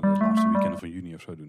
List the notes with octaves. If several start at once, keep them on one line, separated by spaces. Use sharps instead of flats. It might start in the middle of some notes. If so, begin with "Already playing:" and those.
G3
A3
A3
G3